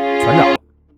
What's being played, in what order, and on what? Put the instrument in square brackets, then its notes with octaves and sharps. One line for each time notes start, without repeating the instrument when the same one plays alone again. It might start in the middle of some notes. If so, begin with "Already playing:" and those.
Already playing: [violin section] C#4 F4 G#4